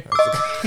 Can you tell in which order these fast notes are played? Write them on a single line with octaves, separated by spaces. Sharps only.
D6 E6 D#5